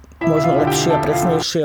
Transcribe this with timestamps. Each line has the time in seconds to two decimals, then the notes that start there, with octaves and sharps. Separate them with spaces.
0.21 E1 E4 E5
0.37 E5
0.44 F4 F5
0.56 D2 D3
0.67 G4 G5
0.90 E1 A4 A5
1.13 F4 F5
1.25 D3